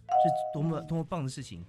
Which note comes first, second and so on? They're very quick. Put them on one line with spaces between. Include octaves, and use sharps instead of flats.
F5 F#5 D#5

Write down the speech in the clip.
是多么多么棒的事情！